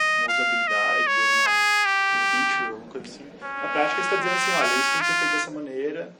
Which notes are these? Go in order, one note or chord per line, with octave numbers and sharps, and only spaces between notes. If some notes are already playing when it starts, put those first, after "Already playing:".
Already playing: D#5
F5
D#5
C#5
G#4
G4
C#4
C4
C#4
F4